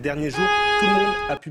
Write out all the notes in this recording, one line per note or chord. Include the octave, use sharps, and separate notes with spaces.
G#4 G#5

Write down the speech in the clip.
derniers jours. Tout le monde a pu